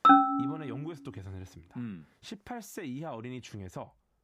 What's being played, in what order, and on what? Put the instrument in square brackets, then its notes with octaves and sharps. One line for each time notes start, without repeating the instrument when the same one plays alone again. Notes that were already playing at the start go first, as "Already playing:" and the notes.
[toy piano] C#4 E6